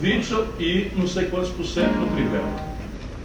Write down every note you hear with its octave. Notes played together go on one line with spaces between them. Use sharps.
G#3 A#3 D4 D#4
D#3